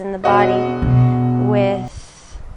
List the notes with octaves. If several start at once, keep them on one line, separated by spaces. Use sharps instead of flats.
E1 F#4 D#5
B2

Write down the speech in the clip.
in the body with